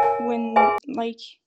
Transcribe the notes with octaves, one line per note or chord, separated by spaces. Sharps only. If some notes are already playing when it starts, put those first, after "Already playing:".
Already playing: A#4 C#5 E5 G#5
G#4 B4 E5 G#5 C6